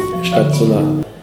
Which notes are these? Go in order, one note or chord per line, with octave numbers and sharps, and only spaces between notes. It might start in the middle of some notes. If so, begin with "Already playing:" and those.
Already playing: F#4
F3
D3
B3
D#4